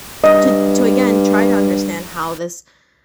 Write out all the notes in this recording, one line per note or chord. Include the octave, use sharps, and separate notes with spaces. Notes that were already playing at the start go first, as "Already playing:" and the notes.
G2 D#5